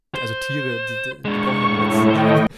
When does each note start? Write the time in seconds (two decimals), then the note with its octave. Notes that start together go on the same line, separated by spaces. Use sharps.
0.15 C5
1.25 G#3 D4 C#6
1.67 A2
2.10 A2 D#3 C5 D#5 G5